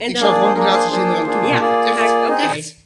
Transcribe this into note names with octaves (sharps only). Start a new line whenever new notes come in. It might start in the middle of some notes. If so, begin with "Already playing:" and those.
A#3 D4 G#4 F5
D5
C5
A#3 D4 G#4 A#4
C5
A#3 D4 F4 G#4 C5
A#3 D4 F4 G#4
A#3 F4 G#4 D5
A#3 F4 G#4
C4 D#4 G#4 D#5